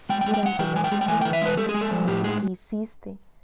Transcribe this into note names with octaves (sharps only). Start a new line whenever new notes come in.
G#3 G5
G5
G#3
G5
G#3 F#5
E3 G5
G#3 G#5
G5
G#3
G5
E3 G#5
E3 G5
E5
G#3 B4
G#3 A4
G#4
G#3
A4
F3
A2 G4
G#3 G#4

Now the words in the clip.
durante los últimos 10 años o que hiciste